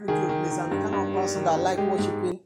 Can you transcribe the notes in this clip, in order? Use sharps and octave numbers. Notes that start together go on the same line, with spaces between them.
D#3 G#4
D#3
D#3
G2
G2
G3
D#3
G2
G#3 G4
G#2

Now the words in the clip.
into a place and the kind of person that I like worshiping